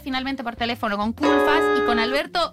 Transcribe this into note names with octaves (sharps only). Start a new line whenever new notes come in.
D4 F#4 G#4 C#5 B5